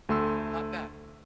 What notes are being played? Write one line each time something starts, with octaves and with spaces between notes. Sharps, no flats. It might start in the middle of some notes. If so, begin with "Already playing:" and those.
D2 A3 C6 E6